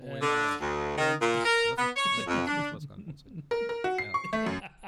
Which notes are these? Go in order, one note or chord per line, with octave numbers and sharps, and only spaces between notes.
D3
D2
D#3
A#2
A#4
B3
C#5
F2
D4
A#4
A#4
F#4
C7
C#6
A3
F#2